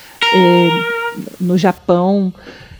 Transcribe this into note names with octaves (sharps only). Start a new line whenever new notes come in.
A#4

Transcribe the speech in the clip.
é, no Japão